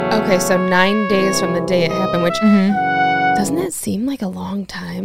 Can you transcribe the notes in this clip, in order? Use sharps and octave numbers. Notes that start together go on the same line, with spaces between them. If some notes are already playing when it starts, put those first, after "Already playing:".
Already playing: E2 C#3 F#3 A3 C#4
C#5
C2 C3 E3
D#5
E5
F#2 C#3 E3 F#5